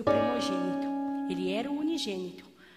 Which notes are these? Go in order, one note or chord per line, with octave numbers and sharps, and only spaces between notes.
C#4 D#4 D5